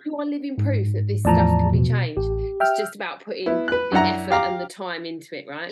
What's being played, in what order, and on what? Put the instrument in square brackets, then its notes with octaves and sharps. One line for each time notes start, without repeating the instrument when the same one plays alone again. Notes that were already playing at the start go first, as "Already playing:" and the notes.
[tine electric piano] G#2
[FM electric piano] E2 A2 F3 [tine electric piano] D5 A5 A#5
[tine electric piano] B2
[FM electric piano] A1 [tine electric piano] G4
[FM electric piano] E5 G5 F6
[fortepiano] B3 E4
B4 F#6
F#2 D4 E4 F#5 A#5
G4 F5 A#5 D6